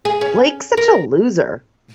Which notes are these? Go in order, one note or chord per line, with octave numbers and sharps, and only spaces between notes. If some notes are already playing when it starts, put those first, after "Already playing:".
G#4
C#4
A#4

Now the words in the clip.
Blake's such a loser.